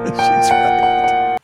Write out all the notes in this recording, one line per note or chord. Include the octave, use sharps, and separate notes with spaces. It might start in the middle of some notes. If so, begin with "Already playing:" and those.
Already playing: A#2 F3 A#3
G5
F#5
F#5
F#5